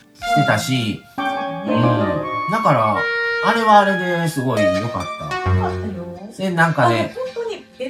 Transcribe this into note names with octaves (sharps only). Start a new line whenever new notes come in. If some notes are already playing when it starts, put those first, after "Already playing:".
F5
C#4 G5 C#6 D6
G#5 C#6
D4 D#4 C5
D4 F4 C5 G#5 D6
F#4 D5 D#5
C#6
A#4
G#5
D#5
D6
F#4
F#2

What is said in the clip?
してたし、そうだうね、ん。だから、あれはあれですごい良かった。よかったよで、なんかね、本当